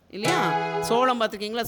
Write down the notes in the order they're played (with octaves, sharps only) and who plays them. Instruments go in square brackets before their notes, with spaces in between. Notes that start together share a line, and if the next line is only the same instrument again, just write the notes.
[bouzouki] E3 F#5 [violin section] G#4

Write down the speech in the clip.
இல்லையா? சோளம் பார்த்துருக்கீங்களா?